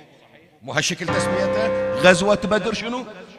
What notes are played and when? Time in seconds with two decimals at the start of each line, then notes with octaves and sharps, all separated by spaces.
1.08 C2 G2 C5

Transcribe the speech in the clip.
مو هالشكل تسميتها غزوة بدر شنو؟